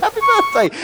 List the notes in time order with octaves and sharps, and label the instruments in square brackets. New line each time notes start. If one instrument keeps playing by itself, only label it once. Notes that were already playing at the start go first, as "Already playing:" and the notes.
[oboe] C#6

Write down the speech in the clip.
Happy birthday.